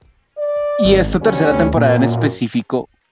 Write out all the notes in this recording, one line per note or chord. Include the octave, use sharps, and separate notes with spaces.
D5
G#1
D2 B2 G3 C#4
F#2 A#2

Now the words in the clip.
Y esta tercera temporada en específico,